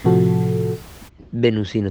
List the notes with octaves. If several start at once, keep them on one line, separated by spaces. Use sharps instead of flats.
A2 C3 F3 F#4 A4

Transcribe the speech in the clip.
venusino